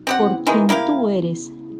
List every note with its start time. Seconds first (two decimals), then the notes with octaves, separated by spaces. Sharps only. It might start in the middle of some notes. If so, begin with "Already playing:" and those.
0.07 C4 G4 F#5
0.47 D#3 E3 G#3
0.69 A#3 E4 G4 F5